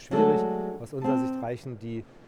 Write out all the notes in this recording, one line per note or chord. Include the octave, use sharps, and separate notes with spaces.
F#3 G#3 A3 D4 F#4 A4
C4 A5